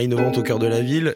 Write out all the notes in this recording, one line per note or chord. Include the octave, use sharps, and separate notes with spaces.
B3 C4 G#4 A#4 D#5 G5